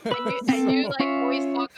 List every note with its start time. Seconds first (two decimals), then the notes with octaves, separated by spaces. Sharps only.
0.11 B4 E6
0.49 C4 A4
1.00 C#4 F4 C#5 E5 F5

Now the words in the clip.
and you, and you like always talk